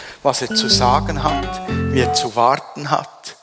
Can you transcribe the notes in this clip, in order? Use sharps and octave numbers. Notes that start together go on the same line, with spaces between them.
A3 F#6
G#1 G3
C#4 F#4 F5
F#3
F2 C3 A3 A4
E2 F#5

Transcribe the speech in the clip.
was er zu sagen hat, wie er zu warten hat